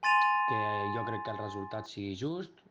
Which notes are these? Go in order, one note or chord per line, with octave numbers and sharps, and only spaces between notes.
G#5 C6 A6 D#7 F7